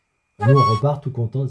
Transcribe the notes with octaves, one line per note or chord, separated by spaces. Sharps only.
G#4
C#5
C#6